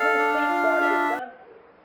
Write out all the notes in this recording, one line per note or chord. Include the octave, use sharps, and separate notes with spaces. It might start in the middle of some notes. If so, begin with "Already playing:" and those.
Already playing: A4 F5
D4
F4
D4 E5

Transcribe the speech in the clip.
too steep for you, son.